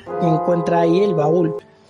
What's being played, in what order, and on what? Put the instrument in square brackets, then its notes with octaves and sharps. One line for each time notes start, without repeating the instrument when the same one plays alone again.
[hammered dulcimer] F3 G#4 B4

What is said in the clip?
y encuentra ahí el baúl